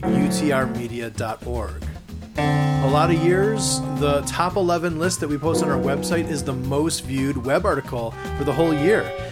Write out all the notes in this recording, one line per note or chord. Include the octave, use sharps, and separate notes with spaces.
D2 E3 F#3
D3 C4
F#3 B3 D#4 F4 A#4
G4
C#5 F#5